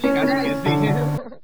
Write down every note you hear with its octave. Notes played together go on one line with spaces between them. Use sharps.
C#4
C#4
C#4
D3
D3